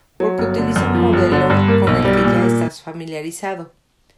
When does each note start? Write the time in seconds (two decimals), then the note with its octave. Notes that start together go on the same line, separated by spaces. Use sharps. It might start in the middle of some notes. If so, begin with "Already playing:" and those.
0.20 F#3
0.38 G1
0.58 D3
0.76 F#2
0.94 F3
1.13 G1
1.32 D3
1.50 G2
1.68 A#3
1.87 B1
2.05 G3
2.24 A#2
2.42 A#3